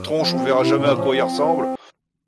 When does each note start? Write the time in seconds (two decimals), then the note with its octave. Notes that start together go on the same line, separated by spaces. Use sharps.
0.18 F3 C4
0.32 C3 C4
0.46 C#4
0.55 C3
0.61 E4
0.74 C3 C#4
0.92 F3 C#4
1.11 F3 C4
1.30 F3
1.49 F3